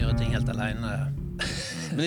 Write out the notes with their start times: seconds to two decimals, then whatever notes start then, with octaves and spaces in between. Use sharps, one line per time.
0.01 C3
0.08 A#2
0.28 C3
0.49 A#2
0.70 F#2
0.90 C#3
1.17 F3
1.45 F#3